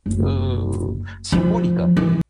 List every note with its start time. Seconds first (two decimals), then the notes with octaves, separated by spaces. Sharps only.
0.06 F#1
1.32 F3
1.97 E3